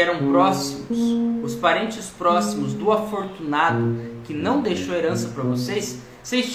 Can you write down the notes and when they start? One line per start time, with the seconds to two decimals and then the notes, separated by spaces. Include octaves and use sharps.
0.20 C#3
0.90 A#3
2.30 G#3
3.69 A#2
4.39 F#2
4.74 F#2
5.09 A#2
5.43 B2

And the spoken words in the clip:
eram próximos, os parentes próximos do afortunado que não deixou herança para vocês, vocês